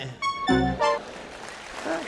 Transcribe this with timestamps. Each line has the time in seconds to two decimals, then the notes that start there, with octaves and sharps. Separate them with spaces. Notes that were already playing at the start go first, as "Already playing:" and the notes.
0.22 C#6
0.47 C2 F#3 C4 F#5 A6
0.79 A#4 D5 A5 C6